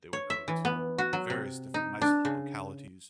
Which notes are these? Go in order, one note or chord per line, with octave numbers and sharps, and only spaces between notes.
C#5
E5
E3
B3
F#4
F#3
C3
D#4
D4
C#3